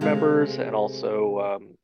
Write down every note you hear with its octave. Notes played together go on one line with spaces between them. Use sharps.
C3 G#3 A3 F5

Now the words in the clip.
members and also um,